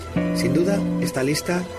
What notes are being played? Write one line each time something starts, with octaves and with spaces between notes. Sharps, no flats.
F3 D4 C#5 D#5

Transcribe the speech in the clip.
Sin duda, esta lista